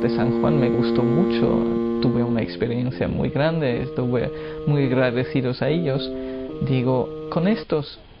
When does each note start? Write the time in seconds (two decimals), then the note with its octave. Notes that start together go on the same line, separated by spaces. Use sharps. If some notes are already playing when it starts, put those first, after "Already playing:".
Already playing: A#2
2.36 F2
2.63 G#2
2.91 F2
3.18 D#3
3.46 D#3
3.73 D#3
4.83 D#3
5.66 C3
6.48 D#3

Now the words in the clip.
de San Juan me gustó mucho, tuve una experiencia muy grande, estuve muy agradecidos a ellos. Digo, con estos